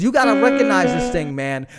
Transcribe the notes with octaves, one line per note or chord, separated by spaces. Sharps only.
C#4
B3